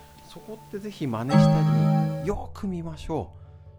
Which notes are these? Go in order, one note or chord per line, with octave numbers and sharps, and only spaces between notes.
D#3 G#3 C#5 G5 E6